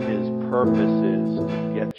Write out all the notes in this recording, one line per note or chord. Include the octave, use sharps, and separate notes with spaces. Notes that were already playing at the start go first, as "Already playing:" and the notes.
Already playing: B2 A3 C4
A2 E3 B3 E4
A2 E3 B3 E4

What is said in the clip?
his purpose is to get